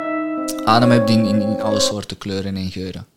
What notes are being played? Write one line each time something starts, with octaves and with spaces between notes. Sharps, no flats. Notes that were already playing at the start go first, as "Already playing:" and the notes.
Already playing: D#4 E5
C4
C4 C#5
C4
C#5
C4 C5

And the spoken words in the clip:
ademen heb je in, in, in alle soorten kleuren en geuren.